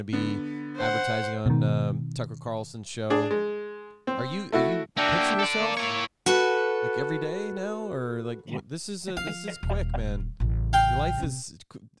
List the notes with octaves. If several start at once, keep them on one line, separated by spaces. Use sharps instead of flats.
D3 B3
C5 F#5
B2 D#3
D4 G#4
G#3
C4
A3 E4 F#4
A#3 D4 F#4 E5 G5
A4 D5
A#3
E4 C#5
F#4 A4 B4
F3 F5
D#1
A1 C#3
F5 G5
C3 C4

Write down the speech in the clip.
to be advertising on um, Tucker Carlson's show. Are you are you pinching yourself like every day now, or like what, this is a, this is quick, man. Your life is